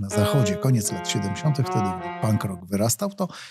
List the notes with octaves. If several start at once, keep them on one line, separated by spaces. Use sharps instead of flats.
G#3
F3
F#3
F3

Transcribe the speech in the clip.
na zachodzie, koniec lat 70., wtedy, gdy punk rock wyrastał, to